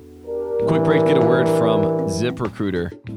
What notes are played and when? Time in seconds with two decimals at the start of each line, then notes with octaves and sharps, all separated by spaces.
0.25 D4 G4 A#4
0.67 E3